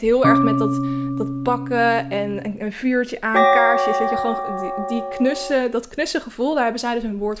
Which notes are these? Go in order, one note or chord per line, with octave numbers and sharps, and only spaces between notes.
C3 C#4 D6
F#4 C#5 G5 D6 A#6